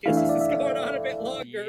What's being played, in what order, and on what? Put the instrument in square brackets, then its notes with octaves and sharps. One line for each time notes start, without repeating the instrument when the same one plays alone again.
[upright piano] E3 A3 D4 [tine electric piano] F5
[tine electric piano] E5
D5
E5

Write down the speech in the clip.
Guess this is going on a bit longer.